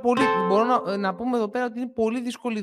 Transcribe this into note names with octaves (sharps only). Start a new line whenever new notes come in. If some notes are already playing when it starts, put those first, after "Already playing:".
C4 A4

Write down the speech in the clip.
πολύ, μπορώ να, να πούμε εδώ πέρα ότι είναι πολύ δύσκολη